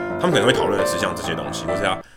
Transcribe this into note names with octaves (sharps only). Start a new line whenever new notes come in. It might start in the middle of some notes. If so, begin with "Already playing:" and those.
Already playing: G1 F4
G1
C#3 F4 G4
A#4
G1 G4 A4
A1 C5 D5
A1
A1
A1
A1 D5 E5